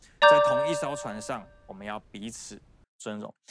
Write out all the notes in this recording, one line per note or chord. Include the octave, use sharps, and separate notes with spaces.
D5 A#5 D6 G6